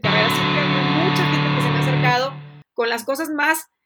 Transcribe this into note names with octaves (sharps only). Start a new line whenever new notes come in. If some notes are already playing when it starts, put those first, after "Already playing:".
D3 F#3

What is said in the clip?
carrera, siempre ha habido mucha gente que se me ha acercado con las cosas más